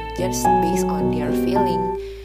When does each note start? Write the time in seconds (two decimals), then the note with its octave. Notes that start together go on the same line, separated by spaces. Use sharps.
0.18 B2
0.45 F#3 G#5
0.73 F#3
1.01 B2
1.28 B2
1.55 F#3 A5